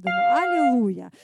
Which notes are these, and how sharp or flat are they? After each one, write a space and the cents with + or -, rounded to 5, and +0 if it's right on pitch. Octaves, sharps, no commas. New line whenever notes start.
F5 +5